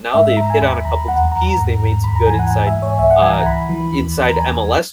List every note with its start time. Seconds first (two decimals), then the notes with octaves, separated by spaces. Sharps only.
0.13 G#2 E5
0.26 E5
0.37 G#2 A#5
0.50 G#5
0.61 D#2 B5
0.85 D#2 A#5
1.08 E2 F#5
1.32 E2 A#5
1.44 A#5
1.57 G#2
1.80 G#2
2.04 D#2 B5
2.16 A#5
2.26 E3 G#5
2.39 F#5
2.50 G#2 G#5
2.67 E5
2.75 G#2
2.82 C#5
2.99 C#2 E5
3.11 F#5
3.22 E3 G#5
3.33 A#5
3.45 C#2 B5
3.69 E3
3.93 D#2
4.17 D#2
4.29 A#5
4.40 E2 G#5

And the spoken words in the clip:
now they've hit on a couple DPs. They made some good inside uh, inside MLS